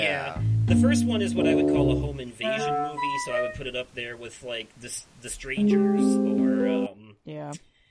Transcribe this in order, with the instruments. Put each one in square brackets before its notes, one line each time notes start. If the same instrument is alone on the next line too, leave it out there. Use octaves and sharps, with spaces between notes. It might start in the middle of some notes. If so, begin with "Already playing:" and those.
[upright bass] A1
G2 A#3
[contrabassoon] D2
[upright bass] C2
[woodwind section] A3
D3
B5
D#5
[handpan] G#3
G4
C4
C4
B4